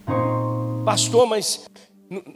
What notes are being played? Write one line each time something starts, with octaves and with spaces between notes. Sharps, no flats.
A#2 C4 D#4 C5 C#6